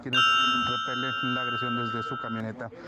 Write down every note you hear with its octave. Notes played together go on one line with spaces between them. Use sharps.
E6 F6 G6 F7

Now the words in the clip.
quienes repelen la agresión desde su camioneta.